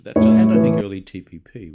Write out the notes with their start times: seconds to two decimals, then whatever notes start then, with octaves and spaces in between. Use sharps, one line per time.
0.16 A2 C#5
0.54 E3